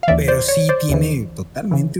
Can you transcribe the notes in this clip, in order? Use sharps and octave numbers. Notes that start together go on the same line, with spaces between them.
F5
D#2 C#3 E3 D5 E5
C5 D5
C#5
C5 D5
D#2 C#3 E3
C#3 E3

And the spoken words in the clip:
pero sí tiene totalmente